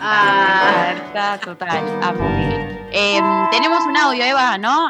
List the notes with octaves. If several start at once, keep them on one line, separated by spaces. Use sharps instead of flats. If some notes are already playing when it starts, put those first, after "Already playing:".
D3 E3 G3 C4
D3 E3 F#3 A3 B3 D4
D#3 G3 A#3 B3
F#1 G2 A#4 A5
E4 A5 C6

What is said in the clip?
Ah. Me encanta, total. Amo mil. Em, tenemos un audio, Eva, ¿no?